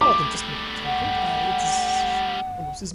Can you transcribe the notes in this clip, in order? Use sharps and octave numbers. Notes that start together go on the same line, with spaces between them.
G3 A3 D6
F#5